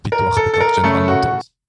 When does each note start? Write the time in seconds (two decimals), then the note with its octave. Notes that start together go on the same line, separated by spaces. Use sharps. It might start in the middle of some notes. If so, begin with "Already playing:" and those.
0.12 A#4
0.37 A4
0.54 A4
0.60 A#4
0.83 C#3 A3 A4
1.08 F#4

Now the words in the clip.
פיתוח בתוך ג'נרל מוטורס.